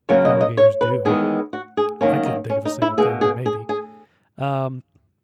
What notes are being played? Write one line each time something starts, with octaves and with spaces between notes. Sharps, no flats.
F#2 C#3 F#3 A#3 C#5
D#5
D#5
C#5
B4
E2 D#3 G#3 B3 G#4
F#4
G#4
F#2 D#3 A#3 C#4
D#4
C#4
D#4
E4
B2 A#3 G#4
G#4
G#4
G#4